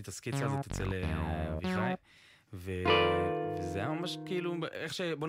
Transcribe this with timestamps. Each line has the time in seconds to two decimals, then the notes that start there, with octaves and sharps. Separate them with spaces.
0.32 C#3
0.70 F#1
1.03 D#2
1.64 F#3
2.85 D#3 F4 A4 B4 D5